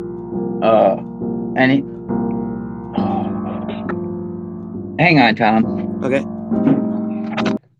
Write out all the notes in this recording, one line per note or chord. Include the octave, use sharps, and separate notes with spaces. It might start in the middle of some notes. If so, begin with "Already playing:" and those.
Already playing: C2 A#2 F3 A#3
C2 A#2 F3 A#3
C2 A#2 F3 A#3
C2 A#2 F3 A#3
A1 G2 F3
A1 G2 F3
A1 G2 F3
A1 G2 F3
A2 G3 C4 D#4
A2 G3 C4 D#4